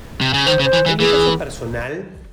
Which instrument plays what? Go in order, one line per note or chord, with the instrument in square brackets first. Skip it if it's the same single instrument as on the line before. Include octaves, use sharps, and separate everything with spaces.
[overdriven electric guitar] C3
C#3
[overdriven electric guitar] D#3 [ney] C5
[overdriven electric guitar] C#3
[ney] C5
[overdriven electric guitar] E3
E3
[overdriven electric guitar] E3 [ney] G#4